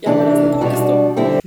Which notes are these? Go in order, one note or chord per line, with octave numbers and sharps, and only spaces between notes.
C3 E3 A3 D4
B2 G3 D4 F#4
D3 G3 C4 E4